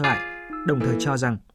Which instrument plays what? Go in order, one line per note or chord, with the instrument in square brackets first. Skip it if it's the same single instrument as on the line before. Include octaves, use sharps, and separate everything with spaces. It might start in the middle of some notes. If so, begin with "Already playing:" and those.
[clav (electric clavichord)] F4 G#4 [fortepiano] D6
[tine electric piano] D#4 E6
[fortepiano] E3 [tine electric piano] A#3 [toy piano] A4 B4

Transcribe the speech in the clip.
lại, đồng thời cho rằng